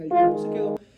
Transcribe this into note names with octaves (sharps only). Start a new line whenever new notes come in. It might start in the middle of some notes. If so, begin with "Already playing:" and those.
D#3 G#3 F4